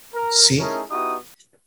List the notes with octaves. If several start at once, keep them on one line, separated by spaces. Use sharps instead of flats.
A#4
A3 C#4 D#4 E4 G#4 A#4
B3 D#4 E4 F#4 G4 D#6